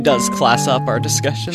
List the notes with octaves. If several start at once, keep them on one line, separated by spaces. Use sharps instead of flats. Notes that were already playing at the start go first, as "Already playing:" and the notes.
Already playing: A#3
G3 C6
D3 G#5
A2